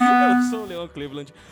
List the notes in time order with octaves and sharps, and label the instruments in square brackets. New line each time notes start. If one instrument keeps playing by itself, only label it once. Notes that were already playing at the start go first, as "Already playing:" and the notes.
Already playing: [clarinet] B3